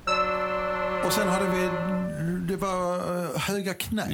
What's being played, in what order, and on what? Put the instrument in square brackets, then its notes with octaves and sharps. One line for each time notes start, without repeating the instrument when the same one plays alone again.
[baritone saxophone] F#3 [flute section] D4 C6 [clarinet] D5 [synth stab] E6